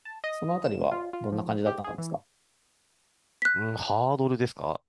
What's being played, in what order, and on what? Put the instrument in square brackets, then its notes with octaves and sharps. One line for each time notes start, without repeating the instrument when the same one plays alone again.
[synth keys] A5
D#5
E7
F4
F4
F3
G4
G#4
E3
[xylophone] F#6 B6